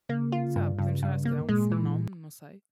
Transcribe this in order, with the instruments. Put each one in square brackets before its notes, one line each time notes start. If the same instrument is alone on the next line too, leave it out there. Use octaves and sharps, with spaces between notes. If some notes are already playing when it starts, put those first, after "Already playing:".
[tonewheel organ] C#3 [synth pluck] A#3
[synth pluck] F4
G2
[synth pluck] G2 [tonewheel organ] C#3
[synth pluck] G2
A#3
[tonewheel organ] A#2 [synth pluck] G#3
[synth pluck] E3